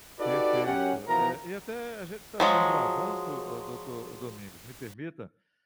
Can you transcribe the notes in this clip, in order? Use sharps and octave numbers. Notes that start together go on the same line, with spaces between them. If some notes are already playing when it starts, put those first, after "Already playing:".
D#4 F#4 G4 A4 B4 D5
F#2 C#4 G4 F#5
B2 E3 F3 B3 A#4 A#5
F3 F#3 G#3